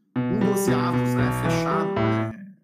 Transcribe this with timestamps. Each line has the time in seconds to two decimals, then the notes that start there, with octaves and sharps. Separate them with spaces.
0.16 B2
0.41 G3
0.67 B2
0.93 B2
1.19 B1
1.45 E3
1.71 G3
1.97 A2